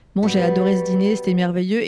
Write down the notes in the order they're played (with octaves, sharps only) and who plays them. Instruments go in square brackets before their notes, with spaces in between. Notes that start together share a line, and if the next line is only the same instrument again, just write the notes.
[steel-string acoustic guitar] F#3 G3 B3